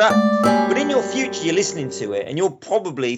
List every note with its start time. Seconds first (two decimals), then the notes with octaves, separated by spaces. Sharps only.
0.10 G#3 A3 D5
0.43 F#2 G3 A#3 G#5 E6